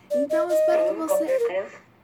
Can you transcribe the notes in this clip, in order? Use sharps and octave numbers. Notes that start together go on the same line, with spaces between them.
D5
D#5
D#5
D5
C5
A#4